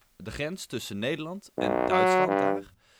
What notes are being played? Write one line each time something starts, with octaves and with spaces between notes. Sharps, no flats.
B1
F#3
G2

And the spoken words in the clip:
de grens tussen Nederland en Duitsland daar.